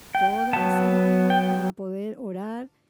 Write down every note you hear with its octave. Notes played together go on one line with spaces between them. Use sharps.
G5
F#3 B3 A5
G5